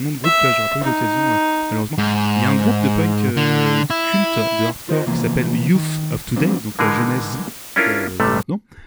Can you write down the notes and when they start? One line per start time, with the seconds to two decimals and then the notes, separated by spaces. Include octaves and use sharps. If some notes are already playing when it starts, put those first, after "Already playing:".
0.24 E5
0.83 D#4
1.98 G#2
3.37 D3
3.90 E4
4.89 F4 C5 D5 D#5
5.06 C3 E3 F3 A#3 B3
5.75 D#3
6.36 F3 F#3 B3 C4 D4
6.79 D3 E3 G#3 D#4 G#4 A#4
7.76 C#4 D4 E4 F4 A4 A#4
8.20 A1 C3 G3 A3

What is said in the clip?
nom de groupe. Tu vois, j'aurais pas eu l'occasion euh, malheureusement. Il y a un groupe de punk euh, culte de hardcore qui s'appelle Youth of Today, donc la jeunesse, tu vois, euh, de maintenant.